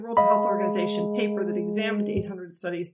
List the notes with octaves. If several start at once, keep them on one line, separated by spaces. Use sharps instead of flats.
G#3 D#5 F5 B5